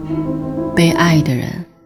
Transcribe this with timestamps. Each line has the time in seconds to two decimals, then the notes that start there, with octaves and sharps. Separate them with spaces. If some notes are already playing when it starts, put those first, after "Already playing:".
Already playing: D#3
0.09 E4
0.25 C4
0.42 C4
0.57 E4
0.73 E4
0.89 E4
1.05 D#3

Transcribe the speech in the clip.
：“被爱的人